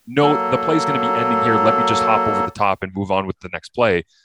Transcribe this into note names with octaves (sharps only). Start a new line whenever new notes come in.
F#3 A#3 A4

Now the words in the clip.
No, the play's going to be ending here. Let me just hop over the top and move on with the next play.